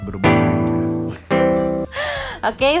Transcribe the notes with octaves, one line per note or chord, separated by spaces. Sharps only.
A2 E3 B3 D4 G4
E3 G3 C4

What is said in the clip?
berbahaya Oke,